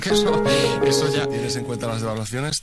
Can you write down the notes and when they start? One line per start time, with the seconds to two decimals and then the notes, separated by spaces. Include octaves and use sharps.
0.10 G#3 G#4
0.28 A#4
0.45 C3 C#5
0.64 A#4
0.81 C#4 G#4